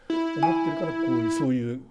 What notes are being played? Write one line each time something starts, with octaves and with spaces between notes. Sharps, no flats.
E4
G#5